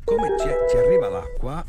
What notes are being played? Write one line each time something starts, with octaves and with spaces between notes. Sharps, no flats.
A#4
G#5
G4
E5
B4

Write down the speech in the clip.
come ci, ci arriva l'acqua